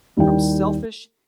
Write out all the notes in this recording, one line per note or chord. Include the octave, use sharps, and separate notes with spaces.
D#2 D#3 G3 E4 G5